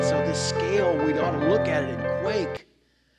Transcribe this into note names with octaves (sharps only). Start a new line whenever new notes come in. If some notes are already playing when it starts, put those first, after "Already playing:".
Already playing: F2 C3 F3 A4 C5 D5
A4
A4
C5
A4
F2 C3 F3 C5
D5
D5
C5
A4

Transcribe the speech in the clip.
So, this scale, we ought to look at it and quake.